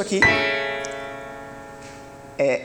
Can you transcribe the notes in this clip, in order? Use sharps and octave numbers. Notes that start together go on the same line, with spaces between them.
C#3 A3 B6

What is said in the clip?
aqui é,